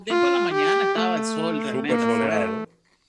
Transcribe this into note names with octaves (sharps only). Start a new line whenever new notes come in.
F4
G4
A3
A#3
A3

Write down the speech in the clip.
tiempo en la mañana estaba el sol realmente Súper soleado.